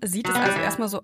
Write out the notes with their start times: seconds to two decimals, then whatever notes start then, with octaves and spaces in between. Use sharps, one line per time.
0.24 F#3
0.35 B3
0.45 G3
0.56 E3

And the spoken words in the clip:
sieht es also erstmal so